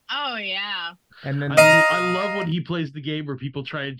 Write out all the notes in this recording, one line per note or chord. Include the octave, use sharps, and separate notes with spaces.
D#5 F5 A#5